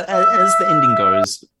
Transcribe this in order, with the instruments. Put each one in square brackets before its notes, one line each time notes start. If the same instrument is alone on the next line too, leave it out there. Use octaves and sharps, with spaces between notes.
[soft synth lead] E5